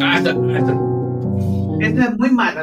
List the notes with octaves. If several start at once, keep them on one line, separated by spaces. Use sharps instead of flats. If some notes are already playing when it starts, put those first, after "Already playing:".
Already playing: C#3 C#4
F#3
B2
C4
B2
B2
G2
G2
D#3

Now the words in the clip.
Ah, esta, ah, esta. Esta es muy mala.